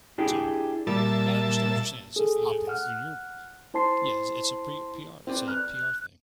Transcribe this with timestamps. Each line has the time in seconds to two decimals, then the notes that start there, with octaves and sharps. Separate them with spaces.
0.18 D4 E4 G4 G#4
0.87 A#2 G3 E5 A5
2.16 G#4 A4
2.67 F#5 F6 F#6
3.74 E4 C5 A5 C6 C7
5.27 C4 B4 D5
5.48 F6 F#6